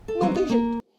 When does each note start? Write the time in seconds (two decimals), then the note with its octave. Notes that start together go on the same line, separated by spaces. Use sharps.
0.08 A4
0.21 E3 F#3 G3 C4
0.34 B3 D#4
0.49 A#3